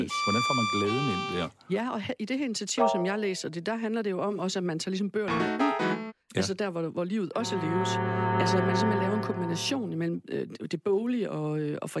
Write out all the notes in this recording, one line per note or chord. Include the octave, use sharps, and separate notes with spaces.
D6
G4
A#4 C#5 E5 G5 A#5 D6
D2 A2 A#3 C#6
A3 D#4 F#4
G#4 A4 E5 G5 A#5 D#6
E3 F#3 G#3 D#4 F#4 B4
A3
A2 C3 F#3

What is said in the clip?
læse. Hvordan får man glæden ind der? Ja, og i det her initiativ, som jeg læser, det, der handler det jo om også, at man tager ligesom bøgerne med ud Ja. Altså der, hvor, hvor livet også leves. Altså at man simpelthen laver en kombination mellem øh, det boglige og, øh, og for